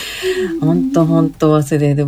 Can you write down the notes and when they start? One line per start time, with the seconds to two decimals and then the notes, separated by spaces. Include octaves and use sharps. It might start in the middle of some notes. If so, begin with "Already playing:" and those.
0.22 F#4
0.35 F#4
0.48 E4
0.60 C#4
0.74 C4
0.90 C#4
0.99 D#4
1.07 C#4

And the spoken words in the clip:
ほんとほんと忘れる。